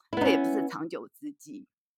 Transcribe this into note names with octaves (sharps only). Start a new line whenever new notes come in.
B3 C#4 D#4 E4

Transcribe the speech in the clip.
这也不是长久之计。